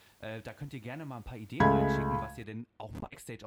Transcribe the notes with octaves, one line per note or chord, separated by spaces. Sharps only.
C#2 G#3 A3 B5 G#6